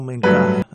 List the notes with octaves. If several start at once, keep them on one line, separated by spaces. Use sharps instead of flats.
G2 F#3 A3 B4